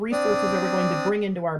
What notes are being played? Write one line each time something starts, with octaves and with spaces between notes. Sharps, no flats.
C4 D4 D5 D#6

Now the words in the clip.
resources are we going to bring into our